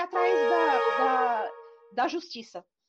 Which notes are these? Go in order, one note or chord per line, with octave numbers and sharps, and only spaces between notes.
A#4 C#5 D#5 G#5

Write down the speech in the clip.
atrás da, da, da justiça,